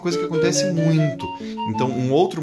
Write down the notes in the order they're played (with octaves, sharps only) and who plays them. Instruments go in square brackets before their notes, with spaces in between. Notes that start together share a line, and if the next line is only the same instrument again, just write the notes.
[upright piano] D4 [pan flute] A4
[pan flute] A#4
[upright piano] D3
[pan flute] C#5
[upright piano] F3 [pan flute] D5
[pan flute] E5
[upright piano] C#4
[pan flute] A#5
[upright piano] A3
[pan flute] A#5
[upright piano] A2 [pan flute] A5
[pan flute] F5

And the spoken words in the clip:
coisa que acontece muito. Então um outro